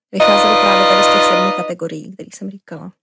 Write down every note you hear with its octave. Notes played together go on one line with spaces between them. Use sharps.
D#4 F4 B4 D5 D#5